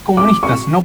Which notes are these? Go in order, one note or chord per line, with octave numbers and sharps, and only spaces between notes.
D6
C#6